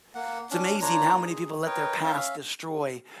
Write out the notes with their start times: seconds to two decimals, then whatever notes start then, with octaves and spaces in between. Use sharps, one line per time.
0.15 A#3 F#5
0.51 C#4 D4
0.81 A#3 D4 D#4 F4 C#5 A#5
1.22 G#4
1.66 A#4 B4 C#5 D#5 G5
2.04 C#4 E5 F5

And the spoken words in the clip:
It's amazing how many people let their past destroy